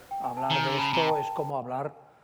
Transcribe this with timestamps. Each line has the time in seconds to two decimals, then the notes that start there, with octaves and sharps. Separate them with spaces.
0.11 G5
0.23 G#5
0.37 A5
0.50 D#3 G#5 A#5
0.67 D3
0.78 C#3 A5 B5
0.93 C3 G#5 A#5
1.07 G5 A5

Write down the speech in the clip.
hablar de esto es como hablar